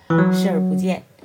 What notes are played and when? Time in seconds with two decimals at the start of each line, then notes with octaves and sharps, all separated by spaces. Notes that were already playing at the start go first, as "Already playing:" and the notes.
0.10 E3
0.18 F#3